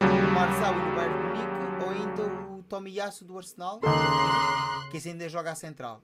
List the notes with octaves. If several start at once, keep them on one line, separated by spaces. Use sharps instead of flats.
D#2 C#3 F#3 G3
D#2 C#3 A4 A#5 C6 D6 D#6 F#6